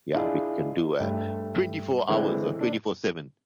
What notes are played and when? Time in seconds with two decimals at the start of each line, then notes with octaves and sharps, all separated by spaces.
0.15 D4 E4 F4 G#4 D#5
1.00 G2 A3
2.09 D3 E3 G#3 C4 E4
2.61 D4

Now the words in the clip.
Yeah, we can do a 24 hours or 24-7.